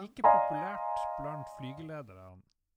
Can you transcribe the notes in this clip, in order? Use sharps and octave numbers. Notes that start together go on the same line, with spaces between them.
D5 D#5 F5 G#5 A#5 C6